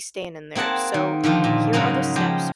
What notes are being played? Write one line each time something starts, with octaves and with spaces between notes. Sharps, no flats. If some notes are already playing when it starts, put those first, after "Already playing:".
A#3 C4 G#4 F#5 A5
D#3
D3 D#3 F3 F4
A#2
G#2 C#3 F#3 A#3 C#4 D#4
F3 G#3 G4